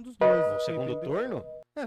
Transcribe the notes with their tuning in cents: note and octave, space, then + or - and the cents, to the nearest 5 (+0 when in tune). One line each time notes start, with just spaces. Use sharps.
B4 -35 D#5 +5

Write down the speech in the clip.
dos dois. no segundo entendeu? turno? É,